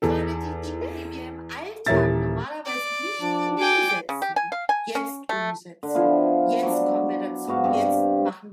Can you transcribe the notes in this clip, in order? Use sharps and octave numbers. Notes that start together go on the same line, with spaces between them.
E2 A4
D#1 E3 A#4 C#5 E5 A6
D5
F3 D4
F#4 D5 G5 G#5 D6
C#3
G4
G#5
F5
G#5
C#4
A3
D3
F3 B3 E4 F4
F#3 D4
G#2 B3 F#4 F5
G2 C3 G4